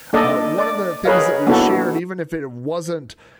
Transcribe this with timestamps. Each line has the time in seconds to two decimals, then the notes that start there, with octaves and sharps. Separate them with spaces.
0.13 A#3 D4 A4 D5 D#5
0.58 D5
1.05 G#4 A#4 B4 C#5 D#5 F5
1.47 A#3 B3 D4 E4 F#4 A4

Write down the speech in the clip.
uh, one of the things that we shared, even if it wasn't